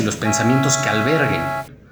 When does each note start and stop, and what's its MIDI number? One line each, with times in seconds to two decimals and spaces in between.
0.25 1.60 61
0.25 1.60 76
0.25 1.60 80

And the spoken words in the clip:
y los pensamientos que alberguen,